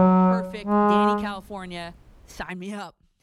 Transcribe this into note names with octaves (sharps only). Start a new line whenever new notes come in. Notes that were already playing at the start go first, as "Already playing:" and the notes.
Already playing: F#3
G#3